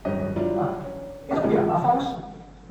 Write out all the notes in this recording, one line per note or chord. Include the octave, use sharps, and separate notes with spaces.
D1 G1 G2 D#3 C#4 D#5
F#3 G3 D4 E4 F4
C#4
A1 C#3 F3 G#3 F4
E6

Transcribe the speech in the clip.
啊，一种表达方式，